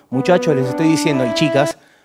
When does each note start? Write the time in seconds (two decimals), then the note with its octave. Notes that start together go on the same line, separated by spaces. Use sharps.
0.13 B3
0.62 D4
1.09 E4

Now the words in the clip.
muchachos, les estoy diciendo, y chicas,